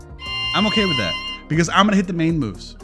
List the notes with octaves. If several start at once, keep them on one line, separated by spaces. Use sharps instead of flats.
C6 F7